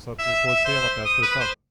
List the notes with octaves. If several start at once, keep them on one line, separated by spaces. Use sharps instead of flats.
E5
E5
C5
D#6
B4
C5